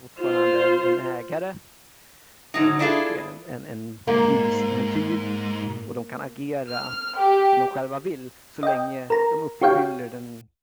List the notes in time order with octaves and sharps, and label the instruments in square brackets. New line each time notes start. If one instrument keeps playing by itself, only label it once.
[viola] F4 C5
[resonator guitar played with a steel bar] D3 F#3 D#4
D4 E4 F4 G#4 A4
[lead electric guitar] G#2 [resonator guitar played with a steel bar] A#3
[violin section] F6
G4
[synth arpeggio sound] D#5 G5
A#4 A#5
F#4 G4 C#5 F5 G5